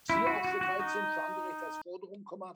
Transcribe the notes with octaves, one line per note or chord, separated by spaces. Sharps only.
E4
F#4
F#4
F#4
D#4